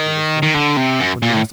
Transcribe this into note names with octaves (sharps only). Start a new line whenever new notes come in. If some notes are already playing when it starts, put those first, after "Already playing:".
Already playing: D#3
D#3
D3
C3
F#2
A#2
A2